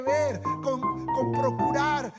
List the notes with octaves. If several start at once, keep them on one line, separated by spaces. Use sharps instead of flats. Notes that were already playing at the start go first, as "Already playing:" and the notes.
G2 A#5
D#3 C6
C2 C6
A#5
A#2
A5
C2 A5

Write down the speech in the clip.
ver con, con procurar